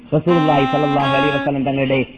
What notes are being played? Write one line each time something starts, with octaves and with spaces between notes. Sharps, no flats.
C4
C#4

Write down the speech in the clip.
റസൂലുള്ളാഹി സല്ലല്ലാഹു അലൈഹി വസ്ലം തങ്ങളുടെ